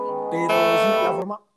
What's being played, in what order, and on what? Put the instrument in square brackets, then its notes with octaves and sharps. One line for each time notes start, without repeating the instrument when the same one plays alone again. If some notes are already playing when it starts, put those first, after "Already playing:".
Already playing: [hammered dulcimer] G#3 B3 C#4
D#3
B3
[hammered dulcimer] D#3 [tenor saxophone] A3
[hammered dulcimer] A#3
G3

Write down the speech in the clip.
Pero sí, la forma,